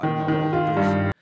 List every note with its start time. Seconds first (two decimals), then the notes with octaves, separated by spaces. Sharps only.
0.03 D#3
0.28 D#3
0.53 F4
0.77 G2